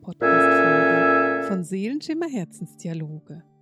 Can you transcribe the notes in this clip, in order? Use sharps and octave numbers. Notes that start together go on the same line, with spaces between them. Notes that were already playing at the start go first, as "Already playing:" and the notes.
A#2 C#4 A4 E5 G#5